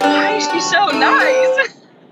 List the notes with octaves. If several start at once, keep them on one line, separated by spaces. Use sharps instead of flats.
G3 D4
F#4
A3 D#4
C5 F#5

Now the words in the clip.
Why is she so nice?